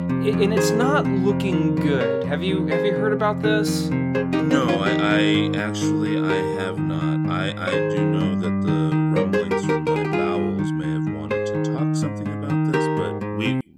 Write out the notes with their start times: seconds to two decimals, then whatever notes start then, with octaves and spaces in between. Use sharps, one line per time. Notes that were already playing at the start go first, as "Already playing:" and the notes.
Already playing: F2
0.09 C3
0.33 F2
0.57 D#3 G#4 C5
0.81 F2
1.05 C3
1.28 F2
1.52 D#3
1.77 F2
2.00 C3 A#4 C#5
2.24 F2
2.48 D#3
2.72 F2 G#4 C5
2.96 C3
3.19 F2
3.44 D#3
3.67 F2
3.91 C3
4.15 F2 G#4 C5
4.33 D#4 G4
4.39 D#3
4.51 C4 D#4
4.62 F2
4.68 C#4 F4
4.86 D#3 D#4 G4
5.11 D#3
5.34 G#2
5.58 G#2
5.82 D#3
6.06 D#3
6.29 G#2 G4 A#4
6.53 G#2
6.77 D#3
7.01 D#3
7.25 G#2
7.49 G#2
7.67 C#5
7.72 D#3 G#4 C5
7.97 D#3
8.20 G2
8.44 G2
8.68 D#3
8.92 D#3
9.16 G2 A#4 C#5
9.33 G#4 C5
9.40 G2
9.51 G4 A#4
9.63 D#3
9.69 G4 A#4
9.87 D#3 A#4
9.96 G#4
10.05 G4
10.11 G2 F4 G#4
10.35 G2
10.59 D#3
10.83 D#3
11.07 G#2
11.30 G#2 G#4 C5
11.54 D#3
11.78 D#3
12.02 G#2
12.26 G#2
12.50 D#3
12.73 D#3 G4 A#4
12.97 G#2
13.21 G#2
13.45 C3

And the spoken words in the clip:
and it's not looking good. Have you have you heard about this? No, I, I actually I have not. I, I do know that the rumblings from my bowels may have wanted to talk something about this, but we